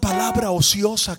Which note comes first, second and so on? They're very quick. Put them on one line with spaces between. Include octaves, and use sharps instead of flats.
A4 F#4 A#4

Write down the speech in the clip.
palabra ociosa